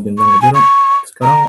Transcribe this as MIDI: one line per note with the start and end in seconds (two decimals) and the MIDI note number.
0.18 0.41 85
0.42 0.50 80
0.54 0.96 85
1.23 1.43 82